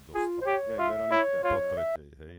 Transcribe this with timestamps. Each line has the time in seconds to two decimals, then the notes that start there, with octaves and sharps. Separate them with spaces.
0.15 F4 G#4
0.41 C5
0.46 G4 C#5
0.79 F4 E5
1.11 E4 C#5
1.44 F4 C#5
1.77 E5